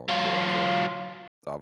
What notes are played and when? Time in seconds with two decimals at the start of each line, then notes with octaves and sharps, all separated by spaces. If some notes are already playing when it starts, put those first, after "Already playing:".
0.09 F#3 F4